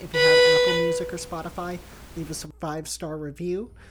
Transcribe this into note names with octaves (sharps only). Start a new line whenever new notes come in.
B4